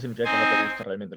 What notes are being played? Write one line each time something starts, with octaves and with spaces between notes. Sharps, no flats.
C4 D#4 C5 G#5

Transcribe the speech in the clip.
significa que no te gusta realmente